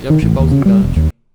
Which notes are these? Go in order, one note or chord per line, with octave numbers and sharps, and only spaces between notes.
D#3
A1
D#2
C#3
G3
E1
D#2